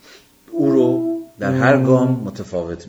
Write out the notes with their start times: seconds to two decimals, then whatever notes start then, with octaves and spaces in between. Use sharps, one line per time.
0.54 E4
1.43 C3